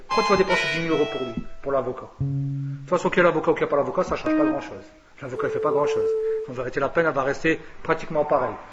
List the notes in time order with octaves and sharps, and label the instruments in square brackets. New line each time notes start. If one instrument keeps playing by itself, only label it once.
[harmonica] G#5 A5 C6
E4 A#4 B4
E5
[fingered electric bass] C#3
[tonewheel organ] D#4
[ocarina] A4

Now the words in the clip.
Pourquoi tu vas dépenser 10 000 euros pour lui, pour l'avocat? De toute façon, qu'il y ait l'avocat ou qu'il n'y a pas l'avocat, ça ne change pas grand-chose. L'avocat ne fait pas grand-chose. Quand va arrêter la peine, elle va rester pratiquement pareil.